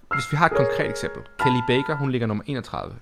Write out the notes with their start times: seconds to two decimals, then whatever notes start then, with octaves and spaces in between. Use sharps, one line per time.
0.11 E6 F6 C7
0.51 G#4 A#4 C#5
1.40 A5 B5 F6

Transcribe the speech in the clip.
hvis vi har et konkret eksempel. Kelly Baker, hun ligger nummer 31.